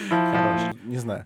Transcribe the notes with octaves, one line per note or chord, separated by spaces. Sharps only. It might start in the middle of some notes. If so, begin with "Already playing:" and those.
F3 E4
F3